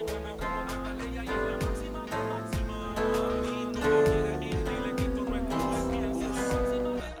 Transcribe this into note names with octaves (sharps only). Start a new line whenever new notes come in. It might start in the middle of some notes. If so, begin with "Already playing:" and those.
Already playing: E3 A3
F3 C4 F4
A2 G3 B3 D4 F4
A2 F3 A3
B2 A3 E4
D3 F3 A3 D4
C3 G3 B3
C3 E3 G3 C4
B2 G3 B3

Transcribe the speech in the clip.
y mueve como Cataleya y es la máxima. Mami, tu novio quiere ir, dile que esto no es como empieza. Máxima de